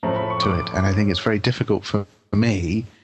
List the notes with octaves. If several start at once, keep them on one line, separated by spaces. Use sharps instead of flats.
A2 F3 A3 A#5
B5
C#6
D6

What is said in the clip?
to it. And I think it's very difficult for me,